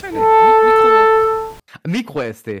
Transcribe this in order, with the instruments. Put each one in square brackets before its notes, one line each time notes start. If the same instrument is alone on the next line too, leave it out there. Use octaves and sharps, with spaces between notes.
[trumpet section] A4